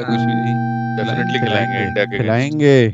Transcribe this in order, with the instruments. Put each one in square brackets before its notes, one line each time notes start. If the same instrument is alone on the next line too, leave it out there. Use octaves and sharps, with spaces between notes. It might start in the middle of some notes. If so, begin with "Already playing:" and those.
[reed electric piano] B2 A#3 E4 [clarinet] G5